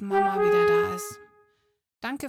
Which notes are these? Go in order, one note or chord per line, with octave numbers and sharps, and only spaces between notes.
G4
G#4